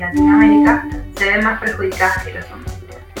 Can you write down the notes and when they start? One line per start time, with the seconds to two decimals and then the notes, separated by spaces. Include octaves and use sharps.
0.13 D4